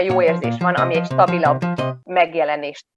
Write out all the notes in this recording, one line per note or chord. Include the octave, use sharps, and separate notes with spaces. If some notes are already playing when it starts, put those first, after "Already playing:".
A#2 C#5
F3
A#2
F3
C3 D#5
F3
C3
F3
C3
F3
C3 D#5